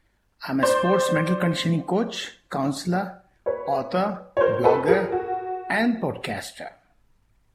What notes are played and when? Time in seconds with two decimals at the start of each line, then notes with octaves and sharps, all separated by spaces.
0.63 C5 D5
3.46 B4 C#5
4.37 C#5
4.41 A#4 C5
4.64 A4 B4
4.88 G#4 A#4
5.12 F#4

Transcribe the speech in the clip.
I'm a sports mental conditioning coach, counselor, author, blogger, and podcaster.